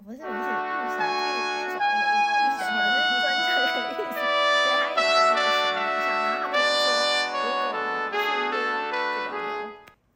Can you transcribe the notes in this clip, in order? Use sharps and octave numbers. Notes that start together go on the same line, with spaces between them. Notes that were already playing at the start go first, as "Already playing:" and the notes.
A3 D4 F#4
G#5
A3 E4 G#5
F#5
B3 E4
D5
A3 D4 F#4 E5
D5
E5
G#3 B3 D4 F#4 D5
C#5
A4
A3 D4 F#4 G#4
A4
B4
G#4